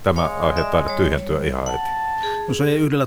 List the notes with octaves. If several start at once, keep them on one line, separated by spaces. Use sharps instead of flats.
G#3 C#5 F5
D5 E5
G3 C#5
F#5 A5
G#4